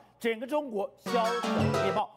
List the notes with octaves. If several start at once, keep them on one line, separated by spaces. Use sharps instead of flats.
F#3 F#4 A#4 C#6
C#6 E6 G6 G#6
G3 A3 D5 D#5 F5 G5
G2 C#3 B4 E7
G4 A#4 B4 E5 D#6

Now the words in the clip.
整个中国萧条的面貌。